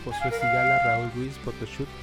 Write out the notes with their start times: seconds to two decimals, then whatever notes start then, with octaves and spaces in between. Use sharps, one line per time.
0.11 G#5
0.21 F5
0.30 A#4
0.40 F5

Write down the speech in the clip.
Josué Sigala, Raúl Ruiz, Photoshoot,